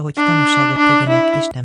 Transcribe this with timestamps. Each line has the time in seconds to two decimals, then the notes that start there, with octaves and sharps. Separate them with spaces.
0.17 D4
0.78 D4
1.09 E4